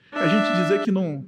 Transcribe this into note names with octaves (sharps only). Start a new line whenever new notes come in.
D4 E5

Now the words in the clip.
a gente dizer que não.